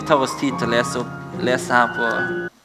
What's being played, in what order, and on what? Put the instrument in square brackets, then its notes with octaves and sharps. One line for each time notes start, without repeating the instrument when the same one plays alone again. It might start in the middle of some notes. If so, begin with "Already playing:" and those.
Already playing: [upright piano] D#2 D#3 G#3 C4 D#6
C#6
C6
F2 C#3 F3 C4 C#6
D#6
C#6
C#6
F6
A#1 A#2 F#3
F#6
F6
F#6
G#6
A#1 A#2 F3 F#6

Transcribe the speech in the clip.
vi tar oss tid til å lese, opp, lese her på,